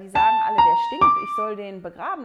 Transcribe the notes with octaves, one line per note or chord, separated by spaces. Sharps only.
A5
A#5
D6